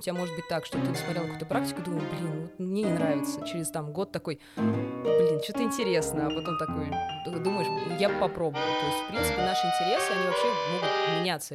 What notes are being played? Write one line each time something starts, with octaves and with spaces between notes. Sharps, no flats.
B4 B6
C3 F3 G3 C4 C#4
D#3 F#5 A6 C7
C#3 C#4
D4
F3 G3 D#4 F4
F2 D4 E4 D#5
C#3 C#4 D4
E5
A2 D#3 F3 C4
B2 C#4
A#4 D5 D#5
C#4
A#4
C#2
D#3
F7
D#6
F2
G5
F7
B2
G3 A5
G#4
F5
D#2 D#3 G3 A#4
D#4 B4 G5
A#3 D4 F5
D#5 F#5
G4 C#5
B4 D5 C6
G4 G#4 D#5